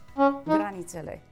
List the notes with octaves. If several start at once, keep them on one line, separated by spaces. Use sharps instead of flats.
C#4
D#4